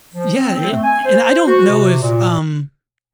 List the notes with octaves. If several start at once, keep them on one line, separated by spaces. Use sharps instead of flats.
F3
C4
C4
A3
G#5
C5
F#4
C3
A#2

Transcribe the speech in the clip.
yeah, Yeah. it- and I don't know if um,